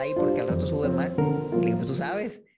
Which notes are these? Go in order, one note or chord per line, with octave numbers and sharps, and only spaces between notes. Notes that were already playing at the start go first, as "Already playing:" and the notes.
Already playing: C5
G3 D4 F4
F2
F3 C4
D3 A#4
F3 A#3 F4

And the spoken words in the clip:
ahí porque al rato sube más. Y le dije, pues tú sabes,